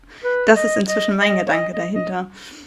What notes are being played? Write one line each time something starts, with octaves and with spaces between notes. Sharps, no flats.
B4
D#5
D#5
D#5
C#5
D#5
D#5
D#5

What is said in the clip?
Das ist inzwischen mein Gedanke dahinter.